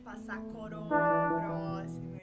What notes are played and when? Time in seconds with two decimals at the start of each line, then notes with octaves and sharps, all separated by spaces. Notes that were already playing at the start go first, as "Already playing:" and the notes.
Already playing: B3
0.13 A3
0.33 A3
0.52 E3
0.72 E3
0.91 E3 D4
1.11 E3
1.30 E3
1.49 E3
1.69 B2
1.88 B3